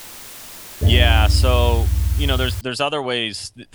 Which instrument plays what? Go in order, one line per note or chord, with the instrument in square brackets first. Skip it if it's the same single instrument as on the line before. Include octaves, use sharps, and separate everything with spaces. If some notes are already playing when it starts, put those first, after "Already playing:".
[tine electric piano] B1 E2 G2